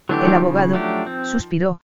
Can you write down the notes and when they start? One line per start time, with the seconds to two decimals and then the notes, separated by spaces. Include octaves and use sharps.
0.09 D3 E3 F#3 A3 D4 G4
0.25 D#3 F3
0.42 C#3
0.74 F#3 A3 D4 G4
1.06 C4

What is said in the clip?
el abogado, suspiró,